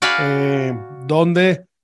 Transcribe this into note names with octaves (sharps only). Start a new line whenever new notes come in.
F#4 D5 F5 G#5 B5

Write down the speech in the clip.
eh, donde